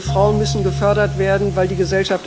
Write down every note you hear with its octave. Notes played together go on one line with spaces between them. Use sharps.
C#2 C#3 F5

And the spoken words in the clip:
Frauen müssen gefördert werden, weil die Gesellschaft